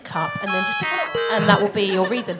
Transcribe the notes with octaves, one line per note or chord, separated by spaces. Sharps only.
D5
G#5 C#6 E6 G#6
D#4 B6
G#3 A#4 G6 F#7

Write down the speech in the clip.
cup, and then just pick one out, and that will be your reason.